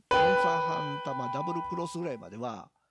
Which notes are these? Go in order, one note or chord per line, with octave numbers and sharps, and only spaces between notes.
B4 G5